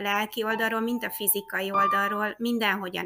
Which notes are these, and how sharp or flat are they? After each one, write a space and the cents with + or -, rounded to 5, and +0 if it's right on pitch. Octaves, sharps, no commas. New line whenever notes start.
A5 +25
D6 +25